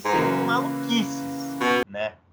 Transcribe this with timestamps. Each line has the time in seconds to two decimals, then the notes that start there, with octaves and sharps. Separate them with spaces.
0.05 G#2
0.13 F#2 C#3 E3 A#3 C#4 F#4
1.61 B2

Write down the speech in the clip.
ser com maluquices, né?